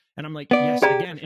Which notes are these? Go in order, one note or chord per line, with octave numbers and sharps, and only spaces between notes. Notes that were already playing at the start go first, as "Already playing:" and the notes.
B3 D5
G4 G#4 D5 A#5